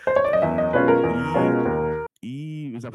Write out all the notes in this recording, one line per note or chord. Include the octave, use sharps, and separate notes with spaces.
C5
C#5
D5
D#5
E2 E5
D#5
B2 G#3 C#4 F4 B4
A#4
E2
B2 G#3 C#4 F4
D#2